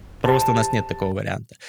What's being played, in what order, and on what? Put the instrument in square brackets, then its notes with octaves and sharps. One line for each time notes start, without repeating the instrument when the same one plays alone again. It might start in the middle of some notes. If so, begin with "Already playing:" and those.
[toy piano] G4 C5 E5 C6 [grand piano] A5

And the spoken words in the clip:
Просто у нас нет такого варианта.